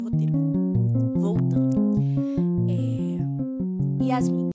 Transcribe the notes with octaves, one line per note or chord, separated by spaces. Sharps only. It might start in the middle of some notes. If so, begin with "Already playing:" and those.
Already playing: A#3
D#3
C#4
F#3
A#2
C4
F3
C3
C4
G#3
C#3
C#4
F3
A#2
C4
F3
C#3
C4
F#3
C#3
C4
F3